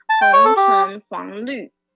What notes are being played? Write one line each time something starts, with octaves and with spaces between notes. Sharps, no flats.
A5
G5
C#5
A4
G4